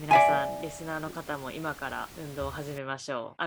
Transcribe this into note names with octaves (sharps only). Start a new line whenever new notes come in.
D5 E5 G#5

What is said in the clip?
皆さん、リスナーの方も今から運動を始めましょう。